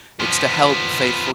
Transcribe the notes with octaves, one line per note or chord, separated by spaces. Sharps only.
F3 B3